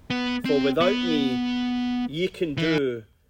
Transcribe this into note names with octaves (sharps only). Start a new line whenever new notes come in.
B3
C4
B3
E3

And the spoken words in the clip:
For without me, ye can do